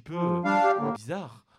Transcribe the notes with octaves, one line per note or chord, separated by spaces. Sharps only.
F3
G3 D4 F5
G4
A2 D3 A#3